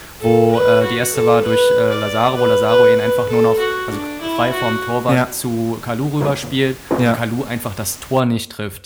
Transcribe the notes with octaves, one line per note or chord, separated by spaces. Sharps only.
A4
B4
F#4
A4
B4
D5
B4
B4
B4
A4
F#4
D4
E4
F#4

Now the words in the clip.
wo äh, die erste war durch äh, Lazaro, wo Lazaro ihn einfach nur noch, also frei vorm Torwart ja. zu Kalu rüberspielt ja. und Kalu einfach das Tor nicht trifft.